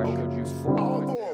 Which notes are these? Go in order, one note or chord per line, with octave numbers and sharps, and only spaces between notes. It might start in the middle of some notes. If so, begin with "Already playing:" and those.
Already playing: F#2 C#3 F3 A#3
D3 G3 C4 E4